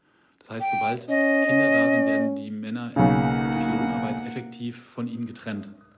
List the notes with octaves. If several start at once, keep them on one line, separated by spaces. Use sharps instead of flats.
G5
C#4 D#5
C#4
B1 C#3 A#3 F#5